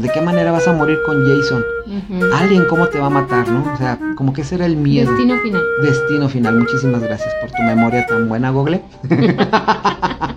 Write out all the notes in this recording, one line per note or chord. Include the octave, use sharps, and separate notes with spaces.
D#5
D5
B4
A#4
A#4
G#4
A#4
A#4
G#4
F4
F#4
F#4
F4
D4
D4
D#4
F#4
G#4
A#4
G#4
A#4
G#4
A#4
B4
D5
D#5
F#5
F5
D#5
F5
F#5
A#4